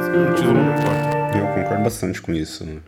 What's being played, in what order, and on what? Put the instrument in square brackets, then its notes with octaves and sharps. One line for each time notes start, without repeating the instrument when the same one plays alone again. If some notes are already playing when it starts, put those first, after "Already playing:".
Already playing: [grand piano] F3 [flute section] D4 G4 C5
[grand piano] F3
F3
E3
A#2
[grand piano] D3 [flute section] A#4 D5 A5
[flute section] G4 D5 F5